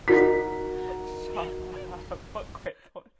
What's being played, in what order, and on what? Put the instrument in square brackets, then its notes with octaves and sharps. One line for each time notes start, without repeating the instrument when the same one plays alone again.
[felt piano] D#4 F#4 A#4 B6